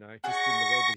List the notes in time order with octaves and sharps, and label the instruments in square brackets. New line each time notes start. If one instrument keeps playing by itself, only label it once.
[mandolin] F#4 G#4 D5 [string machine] C#6 A#6